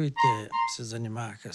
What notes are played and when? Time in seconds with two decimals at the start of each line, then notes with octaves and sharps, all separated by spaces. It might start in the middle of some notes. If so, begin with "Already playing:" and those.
0.17 A#5 C6
0.53 A#5 C6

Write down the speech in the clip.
и те се занимаваха